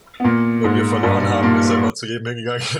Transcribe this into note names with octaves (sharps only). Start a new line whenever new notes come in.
B3
A#2 A#3
G#2 G#3
G2 G3
A#2 A#3